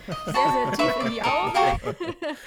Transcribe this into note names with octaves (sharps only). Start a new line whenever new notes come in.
D#5
F#4 A5 B5
B4 E5 B5 C#6
D5
D#4 A4 A#4
F#4 G4 A#4 F5